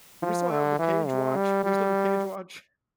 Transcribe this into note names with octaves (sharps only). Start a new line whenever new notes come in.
F3
D3
E3
C3
G3
G3